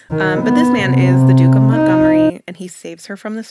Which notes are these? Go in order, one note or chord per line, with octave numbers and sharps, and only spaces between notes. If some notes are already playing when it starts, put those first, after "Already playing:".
D#3
B3
C3
D#4